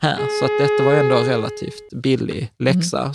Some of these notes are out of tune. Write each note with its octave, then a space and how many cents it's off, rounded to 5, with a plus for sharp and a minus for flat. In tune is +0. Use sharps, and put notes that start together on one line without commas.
G#4 +25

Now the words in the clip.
här, så att detta var ju ändå relativt billig läxa, mm.